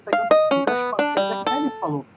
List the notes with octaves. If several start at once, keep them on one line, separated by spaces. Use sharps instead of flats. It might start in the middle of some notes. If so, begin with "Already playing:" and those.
F5
D#5
C#4
B3
D4
G3
A4